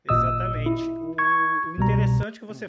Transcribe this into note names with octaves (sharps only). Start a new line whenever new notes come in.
G#1 A#2 D#5 D#6 E6
E4
C#6 G#6
C2 B2 G3 A#5